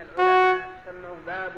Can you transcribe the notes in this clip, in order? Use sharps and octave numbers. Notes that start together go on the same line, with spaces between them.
F#4